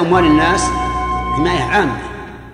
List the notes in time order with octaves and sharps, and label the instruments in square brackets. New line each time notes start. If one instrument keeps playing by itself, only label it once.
[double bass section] B1 F#2 [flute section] F#5 C6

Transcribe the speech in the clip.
أموال الناس حماية عامة.